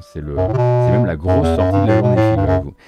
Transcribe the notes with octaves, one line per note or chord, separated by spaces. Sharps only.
F#2
A2
C3
B2
F#2
E2
F#2
G2
A2
B2
A2
G2
F#2